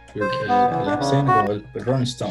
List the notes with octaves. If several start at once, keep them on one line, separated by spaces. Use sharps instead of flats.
C5
B3
E3
D4
C#3
F#4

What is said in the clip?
el- el- la escena, como el, el Rolling Stone.